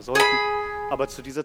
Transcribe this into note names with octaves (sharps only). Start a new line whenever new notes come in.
G#4 B5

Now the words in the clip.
sollten. Aber zu dieser